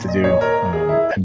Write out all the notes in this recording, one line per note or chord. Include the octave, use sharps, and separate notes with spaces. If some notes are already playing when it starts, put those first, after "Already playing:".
Already playing: A#2
D#5
C#5
A#4
G#4
E4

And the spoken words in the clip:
to do, um, and